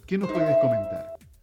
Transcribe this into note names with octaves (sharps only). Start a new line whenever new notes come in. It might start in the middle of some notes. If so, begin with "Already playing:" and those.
C5
D#4
E5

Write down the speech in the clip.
¿Qué nos puedes comentar?